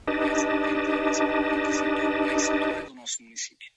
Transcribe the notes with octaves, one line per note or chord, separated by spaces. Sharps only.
D4 D#4 G4 B4 D#5 A5